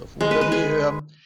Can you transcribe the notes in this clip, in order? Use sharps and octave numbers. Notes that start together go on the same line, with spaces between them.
G#3
B4
B4
G#4